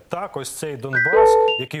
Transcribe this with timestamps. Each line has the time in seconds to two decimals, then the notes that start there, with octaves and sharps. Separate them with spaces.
0.93 F#6 G6 B6
1.13 A4 B4 A5
1.48 F7